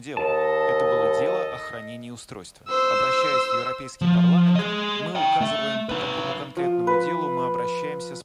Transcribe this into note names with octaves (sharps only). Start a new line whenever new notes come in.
D#2 A4 D#5 A5
C5 E6
F3
G#4 D#5
D#5 G5
A3 E5
D#4 B4
F3
B4